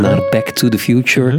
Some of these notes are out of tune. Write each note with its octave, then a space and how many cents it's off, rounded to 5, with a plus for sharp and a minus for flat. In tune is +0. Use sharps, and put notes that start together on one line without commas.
C#5 -5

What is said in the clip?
naar Back to the Future.